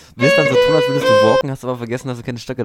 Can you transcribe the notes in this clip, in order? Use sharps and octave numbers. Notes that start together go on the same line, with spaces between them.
C#5
B4
C5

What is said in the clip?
willst dann so tun, als würdest du walken, hast aber vergessen, dass du keine Stöcke